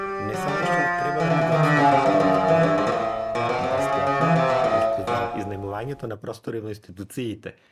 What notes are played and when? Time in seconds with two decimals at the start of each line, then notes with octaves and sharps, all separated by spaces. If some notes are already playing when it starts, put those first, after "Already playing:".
Already playing: G3
0.34 F#3
0.48 G3
0.62 F3
1.20 E3
1.30 D3
1.41 E3
1.52 D#3
1.63 D3
1.77 C#3
1.91 C3
2.06 G2
2.20 F#2
2.34 F#2
2.48 E3
2.63 G2
2.78 G#2
2.87 A#2
2.92 A2
3.35 A#2
3.49 B2
3.63 C3
3.78 C#3
3.92 C#3
4.07 C#3
4.21 E3
4.36 C3
4.50 B2
4.64 A2
5.07 A#2